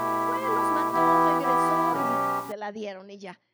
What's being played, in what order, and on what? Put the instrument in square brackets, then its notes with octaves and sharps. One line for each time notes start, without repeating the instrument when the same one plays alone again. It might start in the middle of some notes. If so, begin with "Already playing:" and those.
Already playing: [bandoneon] B2 A3 E4 G4
B2 A3 E4 G4
E3 B3 E4 G4
E3 B3 E4 G4
B2 F#3 C#4 G4